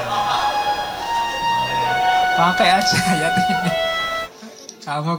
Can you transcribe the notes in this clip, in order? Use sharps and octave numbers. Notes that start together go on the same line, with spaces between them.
G#5
A#5
F#5
F#5
E5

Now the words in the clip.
Pakai aja ayat ini. Kamu